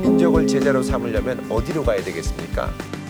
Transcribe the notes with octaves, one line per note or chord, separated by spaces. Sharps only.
G#3 C4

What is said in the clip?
민족을 제자로 삼으려면 어디로 가야 되겠습니까?